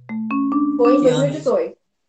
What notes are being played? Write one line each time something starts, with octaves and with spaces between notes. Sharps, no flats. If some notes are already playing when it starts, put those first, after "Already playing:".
Already playing: B2
A3
C#4
D4
D4